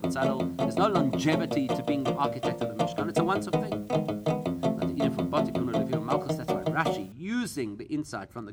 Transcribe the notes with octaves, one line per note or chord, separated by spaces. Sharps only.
F2
C3 F3 A3 C#4
F2
C3 F3 A3 C#4
F2
C3 F3 A3 C#4
F2
C3 F3 A3 C#4
A#2
F3 A#3 D4 F4
A#2
F3 A#3 D4 F4
A#2
F3 A#3 D4 F4
A#2
F3 A#3 D4 F4
G#2
D#3 G#3 B3
G#2
D#3 G#3 B3
G#2
D#3 G#3 B3
G#2
D#3 G#3 B3
F2
C3 F3 A3
F2
C3 F3 A3
F2
C3 F3 A3
F2
C3 F3 A3
D#3
F#3 A#3 D4
D#3
F#3 A#3 D4
D#3
F#3 A#3 D4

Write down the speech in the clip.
Betzalel, there's no longevity to being the architect of the Mishkan. It's a once-off thing. Now, the inyan from Batikuna Levil Malchus, that's why Rashi, using the insight from the